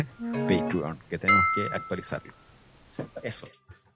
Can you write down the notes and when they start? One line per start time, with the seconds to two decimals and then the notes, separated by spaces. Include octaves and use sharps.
0.19 A#3
0.33 C#3 D#4 C#5
0.67 F#4
1.28 E6 C7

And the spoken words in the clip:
Patreon, que tenemos que actualizarlo. Eso.